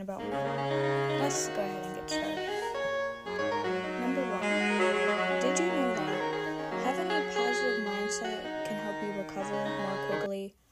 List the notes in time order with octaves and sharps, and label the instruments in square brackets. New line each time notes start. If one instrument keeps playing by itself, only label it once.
[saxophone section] G#2 [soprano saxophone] A#3
[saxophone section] C#3 [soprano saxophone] C#4
[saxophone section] C#3 [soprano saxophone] A#3
[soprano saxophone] C#4
D#4
D#4
C#4
D#4
F#4
[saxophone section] C#3
[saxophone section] D#3 [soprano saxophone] F#4
[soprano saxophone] D#4
D#4
F#4
[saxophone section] A#2 [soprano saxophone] G#4
[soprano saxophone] A#4
C#5
[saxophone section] F#2 [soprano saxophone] G#4
[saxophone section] G#2 [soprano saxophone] C#5
[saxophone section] G#2 [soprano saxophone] A#4
[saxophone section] F#3 [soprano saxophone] F#4
[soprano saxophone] D#4
A#3
[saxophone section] G#3
[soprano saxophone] D#4
F#4
A#4
[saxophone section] F#3 [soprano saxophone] G#4
[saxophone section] F#3
G#3
[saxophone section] F#3 [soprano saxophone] F#4
[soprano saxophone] C#4
D#4
C#4
A#3
[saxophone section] D#3 [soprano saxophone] F#4
[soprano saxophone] G#4
C#5
A#4
G#4
D#4
C#4
[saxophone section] F#3 [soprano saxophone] A#3
[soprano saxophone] C#4
F#4
G#4
G#4
[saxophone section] F#3 [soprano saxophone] G#4
[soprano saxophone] G#4
F#4
D#4
[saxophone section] C#3
D#3
[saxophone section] C#3 [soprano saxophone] C#4
[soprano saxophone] C#4
D#4
G#4
[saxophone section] D#3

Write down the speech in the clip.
about me. Let's go ahead and get started. Number 1. Did you know that having a positive mindset can help you recover more quickly